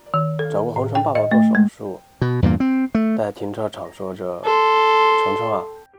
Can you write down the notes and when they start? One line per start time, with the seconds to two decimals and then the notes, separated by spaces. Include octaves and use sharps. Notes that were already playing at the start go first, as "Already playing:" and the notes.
0.14 D#3
0.39 A4
0.76 A2
0.95 G5
1.15 D#5
1.32 A3
1.55 G#3
2.21 B2
2.42 E2 G2 A#2 A#3
2.60 C4
2.95 A3
4.44 A4 C6